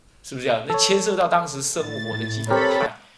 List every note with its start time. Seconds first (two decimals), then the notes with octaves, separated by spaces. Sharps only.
0.70 A4 C#5
1.78 A2 A6
2.50 C4 G4 A4 A#4 C#5 B5